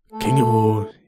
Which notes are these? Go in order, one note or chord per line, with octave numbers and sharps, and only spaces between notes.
A3 A4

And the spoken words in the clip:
Känguru,